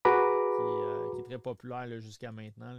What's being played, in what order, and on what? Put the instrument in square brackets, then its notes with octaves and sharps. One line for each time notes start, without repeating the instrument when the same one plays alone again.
[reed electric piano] F#4 G#4 B4 A#5 B5 D6